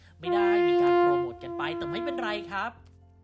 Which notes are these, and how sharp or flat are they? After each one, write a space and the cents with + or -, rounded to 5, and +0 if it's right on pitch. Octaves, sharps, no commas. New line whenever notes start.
F4 +5
F4 -35